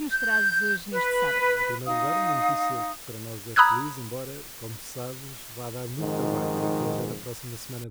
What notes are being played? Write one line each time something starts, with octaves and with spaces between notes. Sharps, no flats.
G6
B4
D#4 F5 D#6
A#5 B5 D#6 E6 F#6 G#6
F2 G#2 D#3